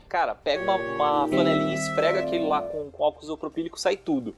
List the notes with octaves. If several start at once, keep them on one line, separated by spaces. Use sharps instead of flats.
A#2 G4 C#5
D#4
D#3 G3 C4 E5
A3 F4 D5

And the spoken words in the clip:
Cara, pega uma, uma flanelinha, esfrega aquele lá com, com álcool isopropílico, sai tudo.